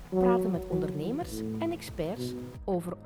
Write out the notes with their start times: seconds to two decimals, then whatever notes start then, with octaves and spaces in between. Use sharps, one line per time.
0.12 F#3
0.71 F#3
1.00 E3
1.30 A2
2.17 B2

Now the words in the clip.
praten met ondernemers en experts over